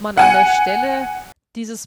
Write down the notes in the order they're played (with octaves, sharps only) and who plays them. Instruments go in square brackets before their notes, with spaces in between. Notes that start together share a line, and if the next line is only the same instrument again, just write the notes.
[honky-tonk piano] F#5 G#5